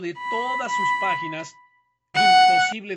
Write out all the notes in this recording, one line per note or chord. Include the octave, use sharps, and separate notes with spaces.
B5
B5
F#5